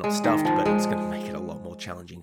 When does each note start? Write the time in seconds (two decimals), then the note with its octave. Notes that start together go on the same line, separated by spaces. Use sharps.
0.04 G#3
0.24 D#3
0.45 F3
0.65 G#3